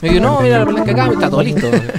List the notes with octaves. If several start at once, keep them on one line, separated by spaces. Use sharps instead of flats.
A3 E4
B2 C5
B2 D5
D4 C5
E4
A3
E4
B2 F4
D4 F4
G3
D3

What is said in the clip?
Me digo, no, mira la palanca acá, está todo listo.